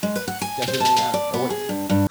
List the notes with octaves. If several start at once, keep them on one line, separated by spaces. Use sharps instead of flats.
G#3
B4
F#5
G#5
C5
A5
F5
D5
B3
G#4
G2
G2